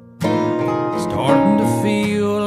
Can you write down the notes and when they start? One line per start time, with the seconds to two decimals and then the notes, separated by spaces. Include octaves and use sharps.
0.23 A2 E3 D#4 F4
0.59 C3 D#3
0.93 A2 E3
1.27 C3 E3 C#4 D#4
1.62 A#2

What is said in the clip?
Starting to feel